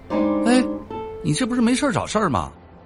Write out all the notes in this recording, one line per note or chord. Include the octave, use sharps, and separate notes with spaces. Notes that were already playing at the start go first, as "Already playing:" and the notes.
G3 G#3 D4 D#4 C5 D5
A4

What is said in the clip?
：“哎，你这不是没事找事儿吗？